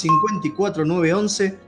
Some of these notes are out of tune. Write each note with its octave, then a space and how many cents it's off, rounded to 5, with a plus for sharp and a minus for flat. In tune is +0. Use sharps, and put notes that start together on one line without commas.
C6 +40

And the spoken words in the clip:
54911